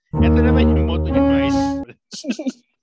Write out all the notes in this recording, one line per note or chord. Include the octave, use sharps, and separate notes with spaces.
D#2
C#4